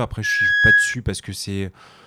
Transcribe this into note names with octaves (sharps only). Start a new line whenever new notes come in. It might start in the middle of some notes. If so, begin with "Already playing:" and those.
G#6